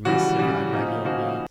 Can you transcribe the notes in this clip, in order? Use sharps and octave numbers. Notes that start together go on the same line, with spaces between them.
C#3 E3 G3 F#4
C#3 E3 G3
C#3 F3 A#3 D#4
C#3 F3 A#3 D#4 F#4